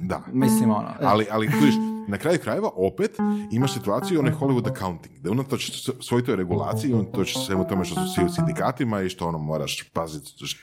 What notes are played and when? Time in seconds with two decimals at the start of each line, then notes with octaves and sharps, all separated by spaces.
0.42 A3
1.53 A3
3.19 G#3
3.61 G3
4.02 G3
4.23 D#3
4.44 C#3
4.64 C3
6.51 G#2
6.73 A2
6.93 A#2
7.14 B2
7.35 C3
7.56 E3
7.76 F3
7.97 F#3
8.18 F3
8.38 E3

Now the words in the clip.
Da. Mislim, ono, e. Ali, ali vidiš, na kraju krajeva opet imaš situaciju onaj Hollywood accounting, da unatoč svoj toj regulaciji, unatoč svemu tome što su svi u sindikatima i što ono moraš paziti,